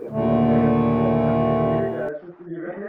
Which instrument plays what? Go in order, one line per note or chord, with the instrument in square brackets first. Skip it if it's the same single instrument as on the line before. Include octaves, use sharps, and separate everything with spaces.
[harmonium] D#2 A#2 D3 A3